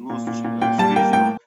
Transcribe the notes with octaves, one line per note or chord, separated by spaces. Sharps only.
A#2
A#2
A#2
A#2 G5
G3 A5
A#3 G5
A2 G5